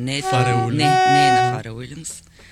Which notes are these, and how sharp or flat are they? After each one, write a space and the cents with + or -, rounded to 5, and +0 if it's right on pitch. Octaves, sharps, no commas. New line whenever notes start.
F#4 +45
F#4 +15